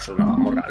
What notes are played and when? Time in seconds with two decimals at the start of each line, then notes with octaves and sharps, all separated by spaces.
0.19 G#3
0.28 A#3
0.37 C4